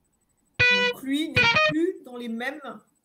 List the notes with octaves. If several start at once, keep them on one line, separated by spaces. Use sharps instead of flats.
B4
B4
A#4
D#5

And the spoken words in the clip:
Donc lui n'est plus dans les mêmes,